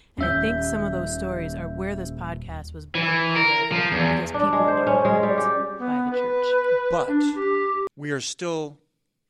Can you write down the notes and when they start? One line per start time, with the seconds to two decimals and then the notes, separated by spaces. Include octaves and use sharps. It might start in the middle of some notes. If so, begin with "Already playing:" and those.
0.18 D#1 D#2 G3 C#4 E5 G6
2.95 E3
3.36 A#4
3.72 F3
3.92 E2
4.34 D4
4.53 G#3
4.68 C5
4.87 C#4
5.05 G#3
5.23 G3
5.38 G4
5.79 B3
6.10 B4
7.07 D4
7.34 G4